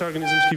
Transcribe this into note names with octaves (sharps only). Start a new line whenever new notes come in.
G5